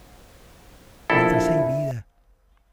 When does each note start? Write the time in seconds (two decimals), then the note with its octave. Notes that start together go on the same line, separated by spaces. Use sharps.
1.10 A#1 E4 A4
1.35 E5